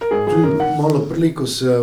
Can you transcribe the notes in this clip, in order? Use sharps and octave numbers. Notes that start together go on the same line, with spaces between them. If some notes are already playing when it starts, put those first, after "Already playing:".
A#4
G#2 G#4
F3 G#4
F#2 A#4
D#3 F#5